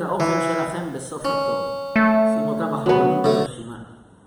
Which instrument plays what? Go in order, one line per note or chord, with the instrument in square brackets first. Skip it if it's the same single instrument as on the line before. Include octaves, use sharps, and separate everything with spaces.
[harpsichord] E3
C#4
[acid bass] A3
[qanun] F#3 B3
[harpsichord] D3 A3